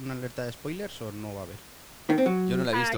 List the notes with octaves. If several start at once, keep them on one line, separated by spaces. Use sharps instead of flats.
D#3
C4
F#3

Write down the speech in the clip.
una alerta de spoilers o no va a haber? Yo no la he visto,